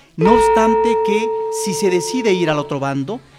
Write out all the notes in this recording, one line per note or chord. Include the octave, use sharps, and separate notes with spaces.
A4 A#5